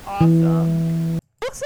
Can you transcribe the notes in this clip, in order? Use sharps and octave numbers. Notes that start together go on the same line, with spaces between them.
E3